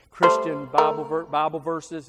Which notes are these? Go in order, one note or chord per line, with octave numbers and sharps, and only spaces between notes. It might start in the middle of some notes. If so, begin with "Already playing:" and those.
G3 A3 C5
A3 A#4